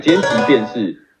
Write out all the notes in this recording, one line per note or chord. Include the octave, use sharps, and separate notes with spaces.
B4
A#4
C#5
D4
B3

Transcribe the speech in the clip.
今天即便是